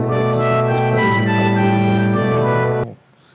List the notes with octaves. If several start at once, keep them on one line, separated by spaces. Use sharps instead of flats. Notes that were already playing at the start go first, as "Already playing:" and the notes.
Already playing: B2 A3
D5
E5
G5
A2 G3 B5
A5
G5
B2 A3 D5
B4